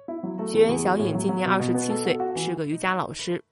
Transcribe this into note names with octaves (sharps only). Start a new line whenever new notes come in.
E4
F#3
A3
E2
E2
F#4
A2
F#3
F#3
B2
B2
B3
A4
F#4
F#4
E3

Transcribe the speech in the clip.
学员小颖今年二十七岁，是个瑜伽老师。